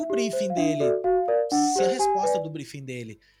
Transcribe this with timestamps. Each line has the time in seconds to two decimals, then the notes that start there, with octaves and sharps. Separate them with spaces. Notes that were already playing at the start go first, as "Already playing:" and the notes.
Already playing: E5
0.10 G4
0.33 C5
0.50 F5
0.57 D4 E5
0.80 F#4 A4 D5
1.04 F#4 F5
1.28 A#4 D5
1.52 D4 F#5
1.76 G4 C5
1.99 G4 G#5
2.23 B4 D5